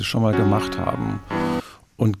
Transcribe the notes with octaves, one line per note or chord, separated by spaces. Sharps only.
F#3 C#4 F#4
G2 E3 B3